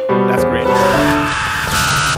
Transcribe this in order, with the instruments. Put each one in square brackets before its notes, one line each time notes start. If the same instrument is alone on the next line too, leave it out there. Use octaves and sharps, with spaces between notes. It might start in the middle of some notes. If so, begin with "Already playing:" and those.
Already playing: [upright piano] C5
[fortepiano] B2 G3 B3
[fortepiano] E2 [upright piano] C5
[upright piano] B4
[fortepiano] B2 G3 B3 [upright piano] C5
[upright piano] C#5
[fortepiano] D3 [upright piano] E5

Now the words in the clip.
That's great.